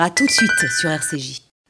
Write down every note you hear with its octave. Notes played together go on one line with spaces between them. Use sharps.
B6
D7
G6
F#6
A6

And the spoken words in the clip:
À tout de suite sur RCJ.